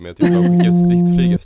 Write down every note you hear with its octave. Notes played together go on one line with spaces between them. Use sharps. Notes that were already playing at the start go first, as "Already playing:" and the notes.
F3